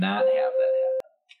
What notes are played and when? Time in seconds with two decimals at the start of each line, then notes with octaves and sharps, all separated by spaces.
0.19 C5
0.52 C5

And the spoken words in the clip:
not have that happen.